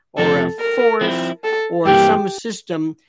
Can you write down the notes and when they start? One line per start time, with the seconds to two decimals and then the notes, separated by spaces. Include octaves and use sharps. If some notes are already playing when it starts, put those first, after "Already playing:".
0.17 F2 C3 F3 C4 A4
0.59 A#4
1.01 F3 C4 E4
1.44 A4
1.85 G2 E3 A#3 G4